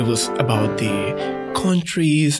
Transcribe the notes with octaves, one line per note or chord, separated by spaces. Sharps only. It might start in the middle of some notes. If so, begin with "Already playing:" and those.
Already playing: G3 B3 F4 A4
G3 B3 F4 A4
D3 G3 D4
D3 G3 D4
A3 C4 G4
A3 C4 G4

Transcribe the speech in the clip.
was about the countries